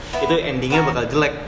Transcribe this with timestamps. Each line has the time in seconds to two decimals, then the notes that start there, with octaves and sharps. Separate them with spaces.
0.13 B3 E4 B4
0.70 B3 F#4 A#4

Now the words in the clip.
Itu endingnya bakal jelek,